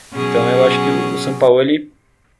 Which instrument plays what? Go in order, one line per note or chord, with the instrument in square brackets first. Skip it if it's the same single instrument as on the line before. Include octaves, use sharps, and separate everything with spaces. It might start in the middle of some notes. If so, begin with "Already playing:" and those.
[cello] B2 F#3 [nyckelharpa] C#4 G#4